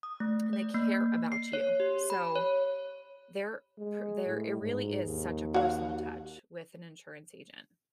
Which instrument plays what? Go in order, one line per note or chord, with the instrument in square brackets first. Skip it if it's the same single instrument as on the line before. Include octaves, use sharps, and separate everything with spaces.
[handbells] D#6
A3
D5
A#3
A#3
C7
C#5
G4
B5
C#5
[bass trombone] G#3
A2
G#2
D#2
[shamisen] F#4 F5